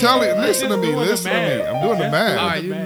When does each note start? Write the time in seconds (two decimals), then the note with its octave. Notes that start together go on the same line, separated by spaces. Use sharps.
0.06 D5
0.15 D#5
0.44 C5
0.73 A#4
1.30 C5
1.45 D5
1.60 D#5
1.74 G5
1.81 F5
1.89 D#5
1.96 F5